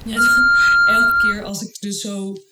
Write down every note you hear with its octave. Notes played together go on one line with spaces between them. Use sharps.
F6